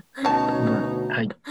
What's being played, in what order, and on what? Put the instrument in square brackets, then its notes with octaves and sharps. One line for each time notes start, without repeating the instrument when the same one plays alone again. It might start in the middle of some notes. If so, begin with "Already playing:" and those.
[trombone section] D2 B2 [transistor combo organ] C#4 [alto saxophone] D#4 [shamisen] C#5 A5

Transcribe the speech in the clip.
ごめんはい。